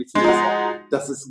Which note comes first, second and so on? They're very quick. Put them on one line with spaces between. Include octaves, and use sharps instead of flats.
G#3 F3 D#4 F#4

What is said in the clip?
ich finde das auch, das ist